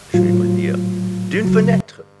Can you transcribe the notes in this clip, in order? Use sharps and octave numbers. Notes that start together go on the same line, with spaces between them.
A2 F#3 F4
C#2 C#3 F#3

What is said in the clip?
Je vais vous le dire. D'une fenêtre